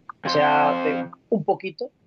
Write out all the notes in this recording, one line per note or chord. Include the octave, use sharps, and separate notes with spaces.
F2 C5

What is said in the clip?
o sea, de un poquito.